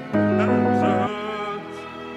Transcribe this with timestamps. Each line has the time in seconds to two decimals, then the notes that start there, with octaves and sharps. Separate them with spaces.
0.13 G#2 D#4
0.31 F#4
0.48 B3
0.65 B3
0.82 D#4